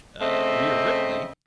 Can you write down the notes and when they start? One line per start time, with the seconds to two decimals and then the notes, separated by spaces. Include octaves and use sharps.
0.21 C#3 A3 C4 C5 D#5 E5